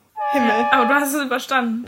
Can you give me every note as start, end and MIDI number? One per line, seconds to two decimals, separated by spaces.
0.18 1.11 74
0.18 1.11 80